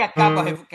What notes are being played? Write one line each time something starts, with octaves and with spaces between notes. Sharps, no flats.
D#3